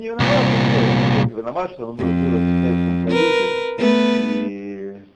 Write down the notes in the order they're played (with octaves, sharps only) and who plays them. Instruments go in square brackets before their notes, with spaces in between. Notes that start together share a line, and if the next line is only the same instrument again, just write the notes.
[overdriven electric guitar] C2 A#2
[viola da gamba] F2
A#4 B4
A3 B3 B4